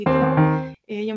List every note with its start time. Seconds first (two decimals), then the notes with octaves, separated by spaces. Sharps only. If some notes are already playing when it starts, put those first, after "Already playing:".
0.06 D#2 C4 C5
0.22 D#2
0.37 D#3